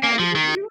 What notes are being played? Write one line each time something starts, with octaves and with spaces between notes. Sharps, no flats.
A#3
F3
D#3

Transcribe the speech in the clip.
know. Did you do